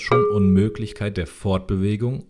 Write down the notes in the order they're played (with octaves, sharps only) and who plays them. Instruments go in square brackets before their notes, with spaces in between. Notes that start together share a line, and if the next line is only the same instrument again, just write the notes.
[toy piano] G#4